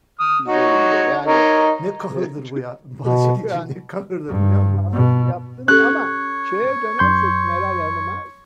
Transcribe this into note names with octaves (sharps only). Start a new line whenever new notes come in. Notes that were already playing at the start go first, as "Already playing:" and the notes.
D#6 F6
D#4 F#4 C#5
D#4 A#4 C#5
B2
G2
B2
C#4 G4 A4 C#5 F#6
F#2 C6 G6